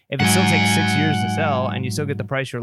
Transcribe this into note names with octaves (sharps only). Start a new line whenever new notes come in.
G#2 F#3 F#5 G#5